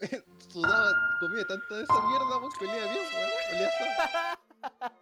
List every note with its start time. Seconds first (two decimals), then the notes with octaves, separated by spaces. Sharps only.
0.64 F6
1.90 C6
2.62 E5
3.77 G5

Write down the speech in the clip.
sudaba, comía tanta de esa mierda, weón, que olía bien, weón. Olía sano.